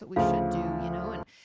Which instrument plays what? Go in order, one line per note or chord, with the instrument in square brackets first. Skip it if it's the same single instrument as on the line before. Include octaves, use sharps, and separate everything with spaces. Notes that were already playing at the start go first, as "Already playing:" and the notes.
[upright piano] D2 C#3 F3 [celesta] F5